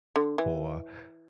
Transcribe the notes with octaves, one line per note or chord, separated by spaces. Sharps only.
D3
E3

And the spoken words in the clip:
Och